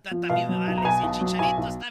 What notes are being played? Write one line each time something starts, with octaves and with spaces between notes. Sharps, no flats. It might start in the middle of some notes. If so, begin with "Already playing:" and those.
F3
B2 F5
F#3
B1
A#5
B2 G#5
B1
F#3
B1 G#5
B1